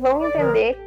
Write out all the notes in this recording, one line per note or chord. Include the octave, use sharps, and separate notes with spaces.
D5
D3 F3 G#3 A#4